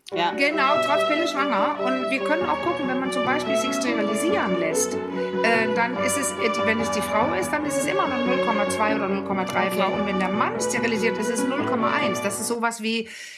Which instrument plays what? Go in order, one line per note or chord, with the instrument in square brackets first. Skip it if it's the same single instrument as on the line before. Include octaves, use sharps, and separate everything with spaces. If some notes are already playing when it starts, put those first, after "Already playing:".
[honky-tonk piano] G3 [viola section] F#4
[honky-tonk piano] D4
[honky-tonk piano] G3 [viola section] E5
[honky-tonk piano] B2
G3
D4
[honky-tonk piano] G3 [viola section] D5
[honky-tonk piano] D4
[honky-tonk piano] G3 [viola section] E5
[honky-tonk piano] G3
[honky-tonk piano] G3 [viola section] C#5
[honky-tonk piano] E2
B2
F#3
[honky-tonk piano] F#3 [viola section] D5
[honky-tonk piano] B2
[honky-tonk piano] A3 [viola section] E5
[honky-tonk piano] C#4
[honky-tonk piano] E4 [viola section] D5
[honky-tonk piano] A3
F#2
F#3
[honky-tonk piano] B3 [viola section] A4
[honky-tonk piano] F#2
[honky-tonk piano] F#3 [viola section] B4
[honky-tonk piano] F#3
B2
F#3
[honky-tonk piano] G2 [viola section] D5
[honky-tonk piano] D4
[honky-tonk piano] G3 [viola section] D5
[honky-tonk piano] G2
[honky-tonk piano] E2 [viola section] D5
[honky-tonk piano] E2
E2
E2
[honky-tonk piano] D3 [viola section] C#5
[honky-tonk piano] D3
F#2
F#3
D4
F#2
C#3
G3
[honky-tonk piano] B2 [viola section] D5
[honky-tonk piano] B2
F#3
E2
D4
B2
[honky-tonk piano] A3 [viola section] B4
[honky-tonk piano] B2
[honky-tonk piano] F#3 [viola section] B4
[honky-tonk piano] A3
C#4
A2
[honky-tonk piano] B2 [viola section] D5
[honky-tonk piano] B2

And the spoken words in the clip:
Ja. Genau, trotz Pille schwanger. Und wir können auch gucken, wenn man zum Beispiel sich sterilisieren lässt, dann ist es, äh, wenn es die Frau ist, dann ist es immer noch 0,2 oder 0,3 Okay. Frau. Und wenn der Mann sterilisiert, ist es 0,1. Das ist sowas wie,